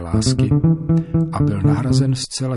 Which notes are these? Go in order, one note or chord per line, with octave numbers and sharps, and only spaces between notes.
A2
C3
C3
D3
E3
E3
E3
D3
D3
C3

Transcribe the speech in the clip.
lásky a byl nahrazen zcela